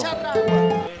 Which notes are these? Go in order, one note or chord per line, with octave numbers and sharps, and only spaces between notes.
E5
A4
F3
G#5